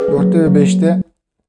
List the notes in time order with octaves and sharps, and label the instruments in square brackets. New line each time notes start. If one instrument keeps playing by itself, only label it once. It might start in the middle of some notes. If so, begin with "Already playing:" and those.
Already playing: [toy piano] C#4 G#4 B4
[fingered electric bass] G#3
F#3 A#3
F#3 A#3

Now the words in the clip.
4'te ve 5'te